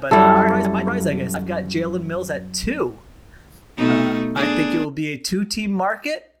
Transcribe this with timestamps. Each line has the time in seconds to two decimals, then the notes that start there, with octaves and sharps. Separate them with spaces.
0.11 F#2 G3 E4 A4
3.76 B2 A3 D#4
4.35 B3 D4 G#4